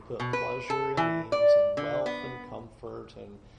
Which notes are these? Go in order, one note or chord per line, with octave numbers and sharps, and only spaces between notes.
B2
B4
A4
E3
D5
D3
B3